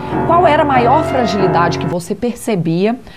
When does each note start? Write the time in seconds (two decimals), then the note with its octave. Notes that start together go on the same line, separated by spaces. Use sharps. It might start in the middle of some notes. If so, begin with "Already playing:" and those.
Already playing: E1 D#2 C#3 F#3
0.10 E1 D#2 C#3 F#3
0.75 F#1 F#2 C#3 D#5
0.91 E5
1.08 F5
1.17 D#5
1.24 E5
1.39 F#1 F#2 C#3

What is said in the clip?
Qual era a maior fragilidade que você percebia